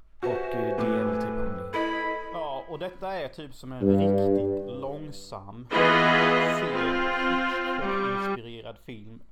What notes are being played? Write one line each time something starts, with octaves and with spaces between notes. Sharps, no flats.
F#4 G4 B4 C5 E5 G#5
A2 B4 C5 G5 D6 E6
E4 A4 D#5 B5
G2
E3 B3 F4 G#4 B4 D#5
C4 F4
G3